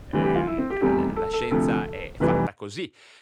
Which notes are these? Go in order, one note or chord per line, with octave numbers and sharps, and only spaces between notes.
D2 C3 E3 G3
G4
F4
E4
C4
G4
F1 E2 C3 G3 G4
A4
A4
D2 C3 F3 A4
F1 F2 E3 G3 B4